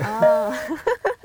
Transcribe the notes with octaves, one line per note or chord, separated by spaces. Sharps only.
D#5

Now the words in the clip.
啊，